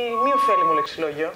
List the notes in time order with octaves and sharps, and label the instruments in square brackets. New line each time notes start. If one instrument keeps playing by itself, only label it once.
[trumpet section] C#6